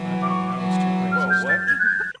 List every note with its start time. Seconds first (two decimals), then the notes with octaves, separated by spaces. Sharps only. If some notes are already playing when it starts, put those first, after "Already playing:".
Already playing: E3 F#3
0.22 D6
0.30 C#6
0.57 E3 F#3
1.12 F6
1.30 G6
1.49 A6
1.68 G#6
1.80 F#6
1.86 G6